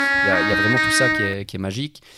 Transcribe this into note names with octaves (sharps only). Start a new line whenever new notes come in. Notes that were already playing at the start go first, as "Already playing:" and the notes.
Already playing: C#4
D#4
D#4